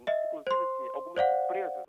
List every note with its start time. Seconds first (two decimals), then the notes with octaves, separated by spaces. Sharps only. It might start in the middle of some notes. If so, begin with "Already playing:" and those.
0.07 D#5 E5
0.47 C5 C6
1.17 C5 D5 F5 F#5